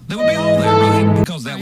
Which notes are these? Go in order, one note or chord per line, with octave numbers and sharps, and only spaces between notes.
G#2 E3 G#3 D#5
A4